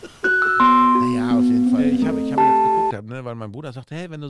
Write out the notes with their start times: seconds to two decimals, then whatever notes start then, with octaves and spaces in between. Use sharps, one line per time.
0.24 F#4 F#6
0.42 E6
0.60 B3 C6
0.95 F#4
1.31 B3
1.66 C4
2.02 A3
2.38 G4 A5
2.73 G4